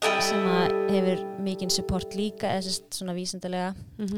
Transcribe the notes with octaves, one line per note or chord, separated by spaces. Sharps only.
G3 E4 A4 D#5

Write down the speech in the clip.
sem að hefur mikinn support líka eða svona vísindalega Mhm.